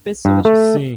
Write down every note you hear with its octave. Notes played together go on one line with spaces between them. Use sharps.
G2
A3